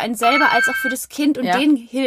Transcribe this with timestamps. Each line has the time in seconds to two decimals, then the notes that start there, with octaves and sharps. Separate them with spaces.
0.23 E6
0.32 C#7
0.40 G6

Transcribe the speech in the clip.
einen selber als auch für das Kind und den